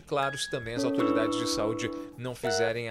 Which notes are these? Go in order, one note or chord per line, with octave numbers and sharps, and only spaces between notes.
G#6
C#4 A4 C#5
D4 E4 B4 C#6 E6
A#4 E5 F#5 F#6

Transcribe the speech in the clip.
claro, se também as autoridades de saúde não fizerem